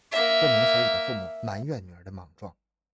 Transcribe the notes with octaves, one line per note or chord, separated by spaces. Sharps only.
A#3 E5